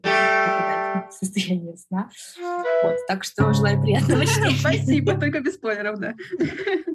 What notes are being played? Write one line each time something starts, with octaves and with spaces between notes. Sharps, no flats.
G3 A3 G4
F4
B4 E5
G#2 C#3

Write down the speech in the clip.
попадать в состояние сна. Вот, так что желаю приятного чтения. Спасибо, только без спойлеров, да.